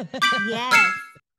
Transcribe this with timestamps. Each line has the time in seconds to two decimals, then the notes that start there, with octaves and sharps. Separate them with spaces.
0.22 D6 G6 B6 D7 F#7
0.71 E6 F6 G#6 C7 C#7 E7